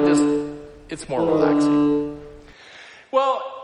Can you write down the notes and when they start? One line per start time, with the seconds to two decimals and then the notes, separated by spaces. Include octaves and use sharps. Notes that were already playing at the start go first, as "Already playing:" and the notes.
Already playing: D3
1.17 E3
1.28 D#3
1.39 D3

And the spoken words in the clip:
just, it's more relaxing. Well,